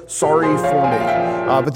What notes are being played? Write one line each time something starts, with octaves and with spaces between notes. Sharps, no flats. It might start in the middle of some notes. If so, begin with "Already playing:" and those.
A#2 G4 A#4
G#4 C5
F3
C#5 F5
A#2 G#5
G5
F5
E5 G5
F3
A#2